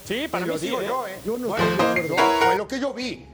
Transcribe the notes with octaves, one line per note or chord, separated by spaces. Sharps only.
D#2 F3 C5
E3 A#3 C5 D#5
C7
E4 A#4 B4 C#5 F#5 A#5
A#4 F#5 A#5